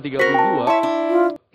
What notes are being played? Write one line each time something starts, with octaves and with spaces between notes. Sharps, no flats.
C4 F#4 A#4 C5 B6
G5 A5
E4 C#5 E5 A5 C6
D4
F4